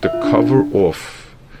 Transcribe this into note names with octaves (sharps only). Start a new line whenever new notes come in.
E5
F4
D4